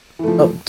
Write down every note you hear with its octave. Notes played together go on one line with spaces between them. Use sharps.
E3 F3 A3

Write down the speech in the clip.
Oh,